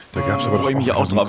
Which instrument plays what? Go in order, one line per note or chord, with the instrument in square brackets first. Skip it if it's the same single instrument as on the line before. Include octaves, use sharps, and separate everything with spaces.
[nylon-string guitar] C#3 [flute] C#6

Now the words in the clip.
Da gab es aber da freue ich mich auch drauf.